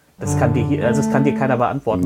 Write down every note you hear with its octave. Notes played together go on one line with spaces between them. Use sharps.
F#2 D3
A3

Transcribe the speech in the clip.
Das kann dir hier, also das kann dir keiner beantworten.